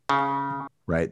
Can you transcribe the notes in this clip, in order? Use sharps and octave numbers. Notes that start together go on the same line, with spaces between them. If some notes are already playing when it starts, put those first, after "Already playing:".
C#3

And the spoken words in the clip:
Right?